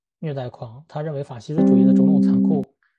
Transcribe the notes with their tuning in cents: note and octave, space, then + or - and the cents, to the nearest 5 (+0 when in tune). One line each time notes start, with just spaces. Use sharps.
G3 +0 C4 +15